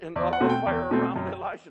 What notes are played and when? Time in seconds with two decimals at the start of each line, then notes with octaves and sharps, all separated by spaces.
0.16 E2 D5
0.33 F#5
0.40 B2 A3 C4
0.50 G5
0.67 E2
0.91 B2 A3 C4
1.16 F#2